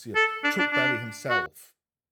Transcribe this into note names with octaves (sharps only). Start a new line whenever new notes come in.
A4
D4
D4
D4
F#4